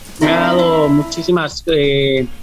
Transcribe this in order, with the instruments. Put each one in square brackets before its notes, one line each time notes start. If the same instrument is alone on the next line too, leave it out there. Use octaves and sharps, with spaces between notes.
[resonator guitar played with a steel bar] C4 D4 E4 A#4
E4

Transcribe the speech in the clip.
me ha dado muchísimas eh,